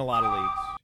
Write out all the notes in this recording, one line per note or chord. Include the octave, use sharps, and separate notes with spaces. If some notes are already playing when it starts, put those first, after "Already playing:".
D#6
G5
D6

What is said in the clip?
a lot of leagues.